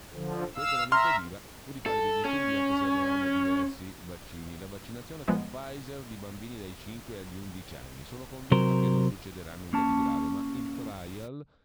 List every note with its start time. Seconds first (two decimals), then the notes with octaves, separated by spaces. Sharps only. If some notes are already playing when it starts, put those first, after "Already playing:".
0.13 D3 F3
0.55 F5 E6
0.92 E5 A#5 C6 F6
1.86 A4
2.25 C#4
5.28 F3 G#3 B3 B4 D#5
8.52 C3 F#3 A#4 C5
9.73 A#3 C#4 A5